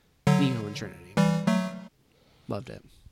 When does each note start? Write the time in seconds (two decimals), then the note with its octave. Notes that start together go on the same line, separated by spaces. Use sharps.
0.27 D3 F#3
1.17 E3 G3
1.47 F#3 A3